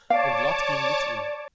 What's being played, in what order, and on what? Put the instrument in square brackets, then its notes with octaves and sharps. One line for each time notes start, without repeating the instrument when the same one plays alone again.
[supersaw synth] C#5 A5 D6 [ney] D5 [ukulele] F5